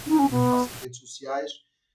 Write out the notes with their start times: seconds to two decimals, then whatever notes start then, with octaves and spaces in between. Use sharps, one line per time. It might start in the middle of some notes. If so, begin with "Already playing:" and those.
0.08 D#4
0.19 C#4
0.30 B3